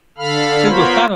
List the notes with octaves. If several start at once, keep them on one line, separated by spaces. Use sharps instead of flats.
D3 A4 F5 B5 F6
B3 F4 A#4 C5 C#5 B5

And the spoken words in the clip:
Vocês gostaram